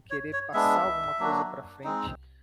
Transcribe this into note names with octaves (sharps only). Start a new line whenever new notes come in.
C#5
C#5
G#3 B3 D4 E5
F#3 A#3 D4 F#4
G#3 C4 D#4